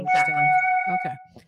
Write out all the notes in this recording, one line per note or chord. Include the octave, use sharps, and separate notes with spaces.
F#5